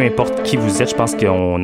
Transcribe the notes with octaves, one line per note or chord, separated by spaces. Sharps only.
A3
C4
A3
D4
A3
D4
A3